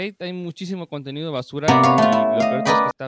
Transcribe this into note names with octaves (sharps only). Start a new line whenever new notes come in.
C3 B3 A#4 D5 F5 F#5
B4 C#5 F5
A3 F4
E4
D#5 F5
A#4 B4 D5 D#5 G5 B5